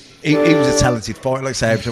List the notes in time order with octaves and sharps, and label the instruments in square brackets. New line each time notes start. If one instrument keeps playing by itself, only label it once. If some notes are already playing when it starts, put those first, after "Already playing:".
[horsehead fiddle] D4 D5 [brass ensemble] G4 A4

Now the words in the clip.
he, he was a talented fighter, like I say.